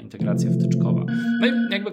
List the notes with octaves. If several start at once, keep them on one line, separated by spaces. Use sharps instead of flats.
C3 E3 F3 A3
A#3 F#6 G#6